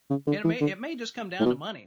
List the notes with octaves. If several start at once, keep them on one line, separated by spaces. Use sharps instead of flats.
C#3
D3
E3
D3
A2
B2